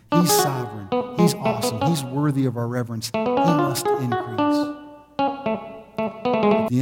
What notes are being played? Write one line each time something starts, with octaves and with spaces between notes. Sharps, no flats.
D4
G#4
F#4
B3
G#3
A3
B3
C#4
A3
B3
C#4
D4
F4
G#4
F#4
D4
C#4
A3
A3
B3
A3
G#3
A3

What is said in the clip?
He's sovereign. He's awesome. He's worthy of our reverence. He must increase. At the